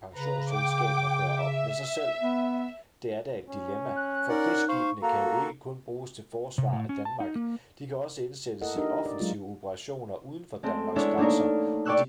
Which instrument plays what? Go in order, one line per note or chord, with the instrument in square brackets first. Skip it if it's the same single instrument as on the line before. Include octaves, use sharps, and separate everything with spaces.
[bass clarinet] C#3 [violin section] B4 A#5
[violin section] G5 D6
E5
[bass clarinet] B3
[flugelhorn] C#4
[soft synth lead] F#6
[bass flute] D#4 [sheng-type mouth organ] A#4 D5 F#5
[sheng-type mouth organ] C5 F5 [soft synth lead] C#6
[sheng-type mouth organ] A#3 F#4 A4 [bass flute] F5 [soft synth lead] A#5
[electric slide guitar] C3
A2
C#4
A5
D#4
A#3
[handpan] E4 A4 A#4 D#5 F#5
D4 D#4 G4 A#4 D#5
D5
F#3 G#3 F4
[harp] G#3 A3 C4
G#3 B3 D4 E4 C#5 E5
A3 A#3 D4 D#4 A#4
D5 G5 C#6 E6 F#6